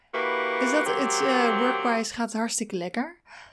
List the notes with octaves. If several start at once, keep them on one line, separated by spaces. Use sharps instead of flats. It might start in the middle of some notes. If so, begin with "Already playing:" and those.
A#3 E4 F#4 G4 B4
F#3 A#3 C4 G4